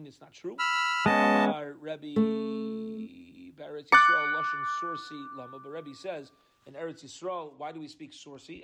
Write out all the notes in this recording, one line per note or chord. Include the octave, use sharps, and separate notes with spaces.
B5 E6 F6
G#3 B3 C#4 D#5 A5
A3
D6 F#6 A6 C#7